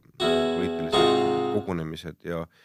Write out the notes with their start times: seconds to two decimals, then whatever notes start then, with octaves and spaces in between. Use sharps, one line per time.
0.20 E2 E4 F#4
0.93 G#2 C3 D#4 F4 F#4 C#6